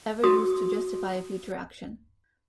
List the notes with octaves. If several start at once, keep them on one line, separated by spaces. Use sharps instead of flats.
F#4 D#6